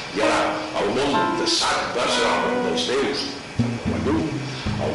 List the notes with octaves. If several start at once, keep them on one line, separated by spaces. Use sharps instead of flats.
D#4 C5
E4 F4 C5 A5
B3 A#4 B4
B3
A#2 A#3 C4
E2 G#2 A3 B3
C3
D#1 G#2 C3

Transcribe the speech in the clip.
i ara el món de Sattva serà el món dels déus la llum el